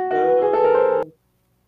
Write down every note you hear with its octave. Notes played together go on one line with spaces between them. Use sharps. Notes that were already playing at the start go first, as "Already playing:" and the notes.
Already playing: F#4
F#4
G#4
A4
A#4
C5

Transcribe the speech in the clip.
Uh,